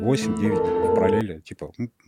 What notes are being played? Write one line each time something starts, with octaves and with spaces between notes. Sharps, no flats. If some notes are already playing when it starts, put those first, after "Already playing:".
Already playing: A3
E3
A#4
F2 A4
A4
A3 A#4
A4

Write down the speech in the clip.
8-9 там в параллели, типа, ну,